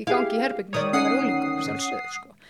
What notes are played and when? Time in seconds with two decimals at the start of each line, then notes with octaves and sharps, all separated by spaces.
0.07 E4 G4 G#4 F5
0.73 D2 D#3 C#5 D5 D#6
0.93 C#4 F#5 D#6 C7